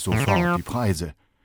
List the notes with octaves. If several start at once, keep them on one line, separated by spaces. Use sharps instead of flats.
A2
C#3
G3
F3